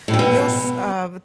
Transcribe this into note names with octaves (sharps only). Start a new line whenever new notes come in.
A2
F2
B2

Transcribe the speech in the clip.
jos äh,